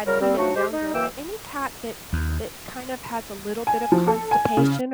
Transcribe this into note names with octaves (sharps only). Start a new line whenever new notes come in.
C#3 F#3 G3 A#4
G3 C4
F3 F#3 A3 D4 D#4 F#4
G#3 G4 C5
D#4
F#2 E3 A#3 G5 E6
D#2
G#5
F3
A4
G#5
C#3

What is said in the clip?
i've seen it in younger but any cat that that kind of has a little bit of constipation